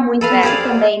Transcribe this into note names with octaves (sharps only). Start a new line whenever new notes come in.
A4 B4 F5
G4 G#4 C5 D5 F5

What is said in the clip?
muito é. isso também,